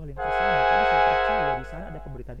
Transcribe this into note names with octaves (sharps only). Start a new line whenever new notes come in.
G#4 A#4 C5 E5 F#5 G#5